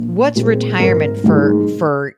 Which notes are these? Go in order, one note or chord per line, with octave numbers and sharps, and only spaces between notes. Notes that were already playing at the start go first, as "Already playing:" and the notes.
Already playing: A#1
A#2 G#3 C4
G#1 A#4
G#2 D#3 G#3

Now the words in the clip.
What's retirement for for